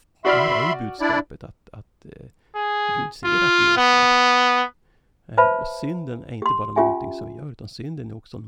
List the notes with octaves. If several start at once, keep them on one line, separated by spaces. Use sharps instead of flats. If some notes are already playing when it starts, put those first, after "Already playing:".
F#4 D5 E5 B5 C6 F6
D4 E4 D5
G#4
F4
B3
B4 C5 E5 A5 B5
G4 C6
C#4 F4 G4 E5 G#5